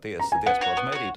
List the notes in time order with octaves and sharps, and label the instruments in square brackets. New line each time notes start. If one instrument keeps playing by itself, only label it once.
[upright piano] A#5
G#5
[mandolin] B3 [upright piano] F#5
[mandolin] F#4 C#5
B3
F#4 C#5